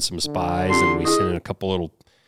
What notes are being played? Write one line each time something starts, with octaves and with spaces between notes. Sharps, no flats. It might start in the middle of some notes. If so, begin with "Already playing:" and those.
D3
C4 F4 G4 C6
E4 G#4 D#5